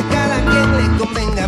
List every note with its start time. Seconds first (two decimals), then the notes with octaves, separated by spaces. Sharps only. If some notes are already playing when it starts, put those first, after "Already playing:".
Already playing: A2
0.10 A1
0.46 A2 F6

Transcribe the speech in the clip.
a cada quien le convenga